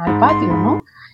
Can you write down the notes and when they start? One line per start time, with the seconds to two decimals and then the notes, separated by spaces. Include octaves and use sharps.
0.07 G#2 B5
0.29 C6
0.50 G#2 B5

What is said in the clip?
al patio, ¿no?